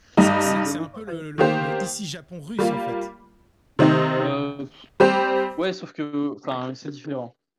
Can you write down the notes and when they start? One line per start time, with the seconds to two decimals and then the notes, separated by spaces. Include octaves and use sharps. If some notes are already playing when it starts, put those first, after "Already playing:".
0.17 G2 G3 D#4
1.38 D#3 A#3 G4 C5
2.59 G3 A#3 F4
3.79 C3 D#3 C4 D#4
5.00 G3 C4 G4 C5